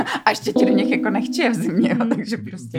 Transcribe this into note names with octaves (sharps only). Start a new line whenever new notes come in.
B3 C4 D#4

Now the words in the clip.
a ještě ti do nich jako nechče v zimě, jo, takže prostě.